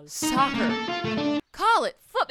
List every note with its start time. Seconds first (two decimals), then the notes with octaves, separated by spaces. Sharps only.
0.23 D#4
0.37 C#4
0.54 A#3
0.70 A4
0.89 F4
1.05 A3
1.18 D4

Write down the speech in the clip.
it soccer. Call it foot.